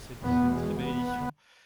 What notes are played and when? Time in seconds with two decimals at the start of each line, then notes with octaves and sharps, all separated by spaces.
0.22 E2 B2 B3
0.52 G#3
0.80 B3